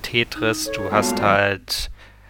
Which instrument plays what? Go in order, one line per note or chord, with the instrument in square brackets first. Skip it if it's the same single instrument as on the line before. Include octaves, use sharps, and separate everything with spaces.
[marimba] D#4
[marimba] A4 [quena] C#5
[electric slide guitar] G2 A#2 F4 [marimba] G#3 B3 F#4 [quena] A5
[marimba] D#3 F#3 A#3 [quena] D5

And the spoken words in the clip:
Tetris. Du hast halt